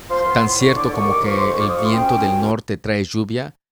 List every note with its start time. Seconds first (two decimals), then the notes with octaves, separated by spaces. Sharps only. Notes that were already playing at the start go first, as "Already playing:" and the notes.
0.09 F3 C6
0.26 B3
0.43 A2
0.59 D3 C#6
0.76 D3 D6
0.92 D#2 C#6
1.09 D#2 D6
1.26 F3 C#6
1.37 C6
1.43 F2
1.48 C#6
1.59 F3 D6
1.68 D#6
1.76 D2 C#6
1.84 C6
1.92 C#4 G5
2.10 C#4
2.26 F#2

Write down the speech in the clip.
Tan cierto como que el viento del norte trae lluvia,